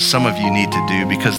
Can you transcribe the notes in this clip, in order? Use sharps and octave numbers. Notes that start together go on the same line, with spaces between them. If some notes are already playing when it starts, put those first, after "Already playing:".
Already playing: F3
F3 D#5 G#5
G#2 F5 A#5
G#2 G#5 C6
C4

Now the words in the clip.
some of you need to do because